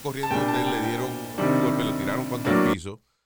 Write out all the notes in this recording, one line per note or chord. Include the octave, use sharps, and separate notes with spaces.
A5
A#2 G3 D4 G5
A5
G5
G5
C3 D#3 G3 D4
A2 F#3 A#3 D4